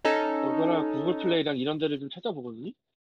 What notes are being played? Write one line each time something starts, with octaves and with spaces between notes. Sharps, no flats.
C#4 D#4 A4